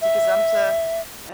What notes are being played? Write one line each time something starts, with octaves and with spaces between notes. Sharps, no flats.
E5